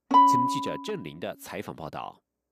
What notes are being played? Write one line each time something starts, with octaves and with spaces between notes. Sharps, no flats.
C#4 B5